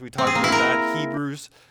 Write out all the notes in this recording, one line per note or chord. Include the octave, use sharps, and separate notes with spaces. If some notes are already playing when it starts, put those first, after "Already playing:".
C4
G#4
A#3
E4
A#4